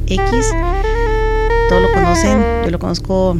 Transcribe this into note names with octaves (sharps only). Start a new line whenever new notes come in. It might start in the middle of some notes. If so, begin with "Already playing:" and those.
G4
A#4
A4
E4
F4
G4
A4
A#4
A4
A#4
A#4
G4
F4
E4
C4
A#3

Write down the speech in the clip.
X. Todos lo conocen, yo lo conozco.